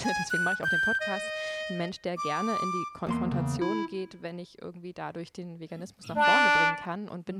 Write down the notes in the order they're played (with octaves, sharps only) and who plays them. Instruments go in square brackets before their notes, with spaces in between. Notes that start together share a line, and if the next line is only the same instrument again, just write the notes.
[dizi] G#5
F#6
G6
D#5
D6
[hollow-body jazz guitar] E2 A#3 C6
[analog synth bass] C#3
E4
[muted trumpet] D4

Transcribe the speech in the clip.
deswegen mache ich auch den Podcast, ein Mensch, der gerne in die Konfrontation geht, wenn ich irgendwie dadurch den Veganismus nach vorne bringen kann und bin mhm.